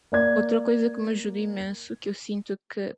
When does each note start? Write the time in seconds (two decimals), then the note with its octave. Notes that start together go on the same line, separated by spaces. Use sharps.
0.12 A#3 D5 G#6